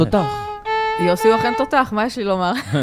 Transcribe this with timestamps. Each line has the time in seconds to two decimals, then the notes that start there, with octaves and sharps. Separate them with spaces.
0.13 G#4
0.66 A4
1.19 A4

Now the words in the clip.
תותח. יוסי הוא אכן תותח, מה יש לי לומר?